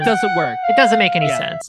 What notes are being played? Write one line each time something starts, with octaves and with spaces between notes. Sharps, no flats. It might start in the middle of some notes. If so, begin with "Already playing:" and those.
G5
F#5
F5
E5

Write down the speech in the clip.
It doesn't work. It doesn't make any Yeah. sense.